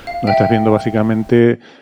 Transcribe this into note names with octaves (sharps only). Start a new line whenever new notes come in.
F5
E5 G5